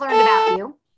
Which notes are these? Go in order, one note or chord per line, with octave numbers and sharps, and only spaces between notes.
A4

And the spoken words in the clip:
learned about you,